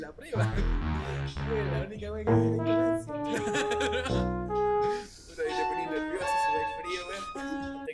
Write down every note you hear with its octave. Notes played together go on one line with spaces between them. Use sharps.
A2
E1
D#2
C#2
C#2
A2 A#3
E4
D4
G#4
B1 F4
G#4
F#4 A5
D#4
C#5 A5
D#6
C#4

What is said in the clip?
la prueba? Es la única weón que espera con ansia, weón. Y te ponías nervioso, sudáis frío, weón. Hasta